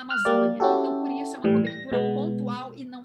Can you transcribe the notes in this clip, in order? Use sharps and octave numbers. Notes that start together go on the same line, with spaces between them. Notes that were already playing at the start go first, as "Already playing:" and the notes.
F6 F#6
A#3 G4 D5
C#4 E4 F#4 G4 A4
A2 E3 G3
A#6
B2 G#3 B3